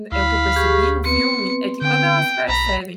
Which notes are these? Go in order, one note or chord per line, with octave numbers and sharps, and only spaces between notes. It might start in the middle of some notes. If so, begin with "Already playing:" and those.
D2 E4 F5 B5
G4 G#4 C#6
B3 C4 B4 C#7
D3 G5
B1 A#5 B5